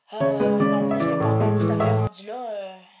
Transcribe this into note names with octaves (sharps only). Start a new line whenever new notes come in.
C#3 C#5
G#3 B4
C#3 D5
C#3
E5
E3 D5
A2
G#3
E3
A2 E5